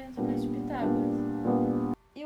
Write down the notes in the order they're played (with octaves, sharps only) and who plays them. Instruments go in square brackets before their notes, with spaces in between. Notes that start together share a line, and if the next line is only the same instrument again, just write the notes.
[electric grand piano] A#2 G3 B3 D4
A#2 G3 B3 D4
A#2 G3 B3 D4